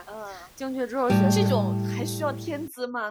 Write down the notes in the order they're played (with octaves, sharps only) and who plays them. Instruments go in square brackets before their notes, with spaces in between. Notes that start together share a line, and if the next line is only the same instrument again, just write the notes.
[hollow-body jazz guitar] A2 G3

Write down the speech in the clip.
嗯，进去之后学习这种还需要天资吗？